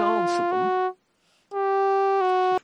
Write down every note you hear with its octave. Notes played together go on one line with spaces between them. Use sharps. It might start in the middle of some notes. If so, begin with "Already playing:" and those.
Already playing: F4
F#4
G4
F#4